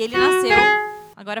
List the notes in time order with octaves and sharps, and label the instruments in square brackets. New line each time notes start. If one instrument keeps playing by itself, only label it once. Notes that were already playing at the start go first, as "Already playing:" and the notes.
[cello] F#4
G#4